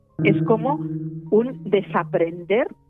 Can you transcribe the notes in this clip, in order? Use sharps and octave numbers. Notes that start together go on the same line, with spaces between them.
D#3 E3